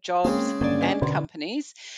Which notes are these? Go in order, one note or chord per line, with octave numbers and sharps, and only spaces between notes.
C#3 G#3 A#3 C4 G#4
G2 D3 A#3 C#4 D4 D5
B4 D#5 G#5
B2 D3 B3 C6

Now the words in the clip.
jobs and companies.